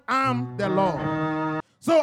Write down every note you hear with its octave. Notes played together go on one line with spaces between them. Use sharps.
B2
D#3
D#3